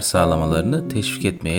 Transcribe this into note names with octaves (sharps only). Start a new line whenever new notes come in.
C3 C#5 F5
F3
C3
F3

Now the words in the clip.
sağlamalarını teşvik etmeye